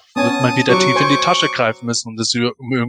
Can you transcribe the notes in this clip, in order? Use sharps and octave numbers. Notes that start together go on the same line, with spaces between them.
B3 C#4 G#5 A5 D#6
F#3 C#6 D6
C5 G#5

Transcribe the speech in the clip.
wird man wieder tief in die Tasche greifen müssen, um das um